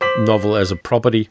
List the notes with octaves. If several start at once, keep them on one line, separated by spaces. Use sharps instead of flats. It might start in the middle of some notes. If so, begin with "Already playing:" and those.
C5 D6 B6 F#7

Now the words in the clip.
novel as a property,